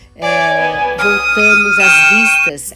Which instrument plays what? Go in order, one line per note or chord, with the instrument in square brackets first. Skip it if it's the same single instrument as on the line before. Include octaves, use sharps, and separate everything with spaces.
[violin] C#5 D5 [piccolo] G#5
[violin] B3
[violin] D#6 [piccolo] F6
[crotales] D#7
[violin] G5 C#6 [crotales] E7